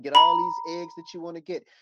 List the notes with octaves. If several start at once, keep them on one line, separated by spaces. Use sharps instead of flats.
A#5 B5